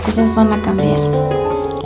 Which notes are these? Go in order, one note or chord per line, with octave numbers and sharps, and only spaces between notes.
F#4
B4
D3
C4
G#4
C#4